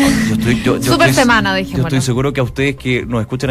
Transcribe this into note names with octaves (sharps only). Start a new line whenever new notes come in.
C2 E3 A3 B3
B2 A#3 C#4